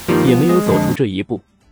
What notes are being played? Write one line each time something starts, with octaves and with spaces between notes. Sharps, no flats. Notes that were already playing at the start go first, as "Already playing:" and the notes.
G2 D#3 F3 G3 A#3
B3
G#3
F2 D3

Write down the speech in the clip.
也没有走出这一步。